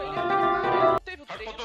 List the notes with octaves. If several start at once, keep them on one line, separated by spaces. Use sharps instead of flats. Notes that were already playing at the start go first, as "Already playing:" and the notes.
Already playing: G4
F4
G4
F4
B2 B3 D4 G4
F4
E4